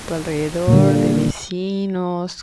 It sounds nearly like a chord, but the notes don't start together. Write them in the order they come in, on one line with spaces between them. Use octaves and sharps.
A#2 A#3 D3 G3